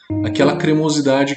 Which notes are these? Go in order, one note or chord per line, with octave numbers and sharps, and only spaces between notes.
G2 D#4
D#3 F#3 A3 F4